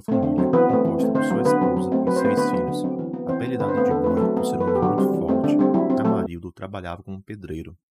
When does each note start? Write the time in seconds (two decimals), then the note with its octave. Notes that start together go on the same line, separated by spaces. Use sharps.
0.08 A3 C4
0.23 D3
0.38 F#3 C4
0.53 E3 B3 B4
0.69 A3 C4
0.85 E3
1.00 A3 C4
1.14 D3 C4 C5
1.30 F#3 B3
1.45 D3 B3 B4
1.61 F#3 C4
1.77 F#3
1.92 A3 C4
2.07 F#3 B4
2.16 C5
2.22 A3 B3 C4 B4
2.37 D3 B3 B4
2.53 F#3 B3
2.68 D3
2.84 F#3 C4
2.99 E3
3.13 B3
3.29 E3 C4 C5
3.45 B3
3.60 D3 B4
3.69 C5
3.75 A3 B3 C4 B4
3.91 D3 A4
4.04 A3 B4
4.10 C4
4.17 F#3 A3 A4
4.37 B3
4.52 E3
4.60 B4
4.67 B3 A4
4.75 G4
4.82 D3 F#3 F#4
4.98 G3 C4
5.14 E3
5.28 A3 C4
5.44 D3 D4
5.59 G3 C4
5.74 F#3 E4
5.90 C4
6.05 F#3 A3 A4